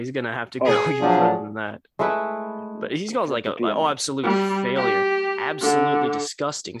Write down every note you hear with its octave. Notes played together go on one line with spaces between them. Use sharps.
G#4
F3 F#3 D4
G#3 A3 E4 B4
G3
G4
D3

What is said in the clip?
He's gonna have to go Oh. even further than that. But he's called like a To be oh absolute failure, absolutely disgusting.